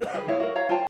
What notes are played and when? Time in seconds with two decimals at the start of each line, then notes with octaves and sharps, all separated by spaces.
0.14 G4 G#4 B4
0.28 E4 C#5 F5
0.40 F#4 A#4
0.56 C#5 F5 A#5
0.69 F4 C5 G5 A5